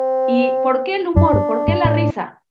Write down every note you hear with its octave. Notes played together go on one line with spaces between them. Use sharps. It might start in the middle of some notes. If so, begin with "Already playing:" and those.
Already playing: C4
F#2 D4
G2
G2
A2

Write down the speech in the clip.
¿Y por qué el humor? ¿Por qué la risa?